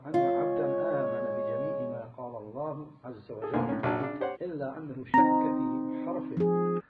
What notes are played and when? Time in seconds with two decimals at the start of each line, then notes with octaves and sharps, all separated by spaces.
0.14 G#3 F4 C#5
3.42 G#4 A4
3.54 B1 D3 A3 A#3 F4 G#5
3.69 A2 C#4
3.83 A#1 F#3 D4 C#5 A5
4.00 C#3 D4
4.21 G4 C5 C#5 F#5
5.14 C4 D#4 A#5
6.37 F3 G#4